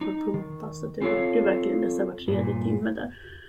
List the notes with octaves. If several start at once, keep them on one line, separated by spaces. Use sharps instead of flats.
D#4
D#3
C4 F4 A4 C#5 F5
G2 A#2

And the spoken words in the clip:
fall pumpa. Så att jag gjorde ju verkligen det så var tredje timme där.